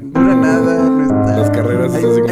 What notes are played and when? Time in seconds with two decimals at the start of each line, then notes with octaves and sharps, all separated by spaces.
0.15 C4
0.46 A3
0.78 C4
1.09 G#2
1.40 D4
1.72 F3
2.03 A#3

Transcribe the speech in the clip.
Dura nada, no está. Las carreras hay, es así como...